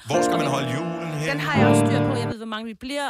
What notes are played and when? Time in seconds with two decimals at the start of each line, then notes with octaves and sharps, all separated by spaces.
0.13 E3 A#3 D4 F4 C5
1.54 A2 D3 G3 A#3
1.90 D3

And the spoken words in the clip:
Hvor skal man vi- holde julen hen? Den har jeg også styr på. Jeg ved, hvor mange vi bliver.